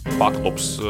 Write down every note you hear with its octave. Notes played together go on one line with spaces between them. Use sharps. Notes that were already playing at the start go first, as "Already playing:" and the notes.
D#3 F3 G3 C4 G#4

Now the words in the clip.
paklups